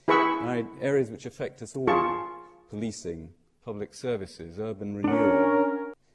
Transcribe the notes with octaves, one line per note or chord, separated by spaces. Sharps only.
E4 G#4 B4 B5 C#6 E6
F4 G#4 A5 C#6
C#4 D4 A#4 F#5